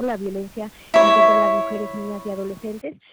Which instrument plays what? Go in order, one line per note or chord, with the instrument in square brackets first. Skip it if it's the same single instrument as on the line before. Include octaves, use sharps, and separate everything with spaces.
[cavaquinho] E4 C#5